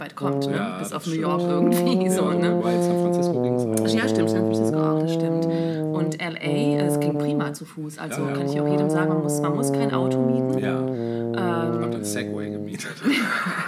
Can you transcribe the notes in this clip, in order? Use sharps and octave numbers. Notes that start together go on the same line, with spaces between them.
C#3
F3
F#3
F3
F3
B2
A2
A2
D#3
E3
D#3
D3
D3
C#3
D3
D#3
D3
C#3
C3
C3
A#2
G#2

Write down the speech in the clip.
weit kommt, ne? ja, bis auf stimmt. New York irgendwie. Ja, so, ne? Wobei in San Francisco ging es auch. Ja, stimmt, San Francisco auch, das stimmt. Mhm. Und LA, es ging prima zu Fuß. Also ja, kann ich auch jedem sagen, man muss, man muss kein Auto mieten. Ja. Ähm, Hab dann Segway gemietet.